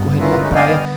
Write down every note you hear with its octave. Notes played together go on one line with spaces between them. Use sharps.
C#4 E4 F4 A#4 B4
G#3 A3 C#4 D#4
D5 D#5 F5 G5 G#5
F6